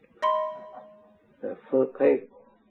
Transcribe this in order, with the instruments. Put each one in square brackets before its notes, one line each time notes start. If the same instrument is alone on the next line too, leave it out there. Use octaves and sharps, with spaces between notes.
[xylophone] D#5 B5 C6